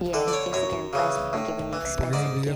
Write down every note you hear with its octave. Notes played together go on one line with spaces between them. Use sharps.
D3 A4
D5
C#5
F#2 C#5
C#3 E3
A2
E3
G#2 D5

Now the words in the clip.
Yeah, he thinks he can impress me by giving me expensive el video